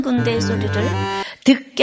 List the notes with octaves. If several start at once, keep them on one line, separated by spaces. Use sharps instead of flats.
A#2 D3
D#3
G2
D3
C3
D3
F3
G3